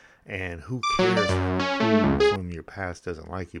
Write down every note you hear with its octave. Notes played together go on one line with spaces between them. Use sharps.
D6
F#3
D5
F#2
C#4
A3
C#2
G#4